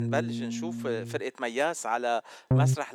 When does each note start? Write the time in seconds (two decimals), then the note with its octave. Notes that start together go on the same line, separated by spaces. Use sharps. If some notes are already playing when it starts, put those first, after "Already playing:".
Already playing: A#2
2.51 C3